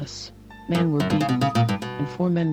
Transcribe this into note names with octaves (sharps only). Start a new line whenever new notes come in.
F#2
F#2
G2
C#3
B2
C#3
A#2
G2
B2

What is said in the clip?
us. Men were beaten, and four men